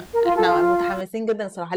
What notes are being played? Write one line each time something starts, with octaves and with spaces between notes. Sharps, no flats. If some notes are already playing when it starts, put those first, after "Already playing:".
A#4
F4
A4
F4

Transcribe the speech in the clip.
فاحنا متحمسين جدا صراحة.